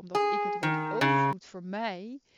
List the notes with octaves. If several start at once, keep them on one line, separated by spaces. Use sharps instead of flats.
G#4
D#3
C#3